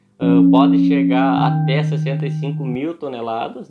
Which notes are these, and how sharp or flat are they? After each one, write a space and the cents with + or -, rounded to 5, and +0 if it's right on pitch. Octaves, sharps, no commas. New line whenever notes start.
F3 +0 C#4 +0
D#3 -10 G5 +0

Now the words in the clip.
uh, pode chegar até 65 mil toneladas.